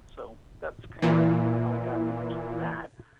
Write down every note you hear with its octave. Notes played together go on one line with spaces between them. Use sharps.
A#2 E3